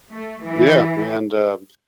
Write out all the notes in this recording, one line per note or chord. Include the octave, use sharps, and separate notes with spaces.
A3
E3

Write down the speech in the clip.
Yeah, and uh,